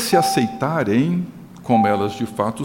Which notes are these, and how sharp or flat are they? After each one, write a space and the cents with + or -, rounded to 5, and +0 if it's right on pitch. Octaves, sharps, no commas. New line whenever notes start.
G5 -15
G5 +5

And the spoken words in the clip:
se aceitarem como elas de fato